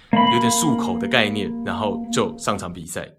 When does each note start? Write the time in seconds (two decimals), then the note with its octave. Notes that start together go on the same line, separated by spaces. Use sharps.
0.13 A#3 B5